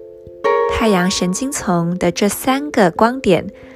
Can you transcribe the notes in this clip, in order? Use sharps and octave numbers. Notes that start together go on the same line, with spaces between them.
G#4 A#4 C#5